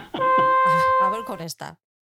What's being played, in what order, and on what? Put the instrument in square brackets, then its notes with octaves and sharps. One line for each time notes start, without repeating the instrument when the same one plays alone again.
[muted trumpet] C5